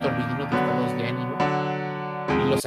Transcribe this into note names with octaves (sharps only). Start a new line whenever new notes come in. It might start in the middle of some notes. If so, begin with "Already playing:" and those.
Already playing: F2 D#3 A#3 D4
D3 F#3 B3
D3 F#3 D4
F2 D#3 G#3